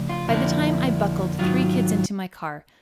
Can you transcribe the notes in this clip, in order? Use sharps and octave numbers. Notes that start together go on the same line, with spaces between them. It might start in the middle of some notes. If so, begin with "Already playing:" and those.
Already playing: C#3 F3 A3 D4
F4
F2 D3 F3 A#3 D4 E4
G#2 D#3 F#3 F4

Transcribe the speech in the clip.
By the time I buckled three kids into my car,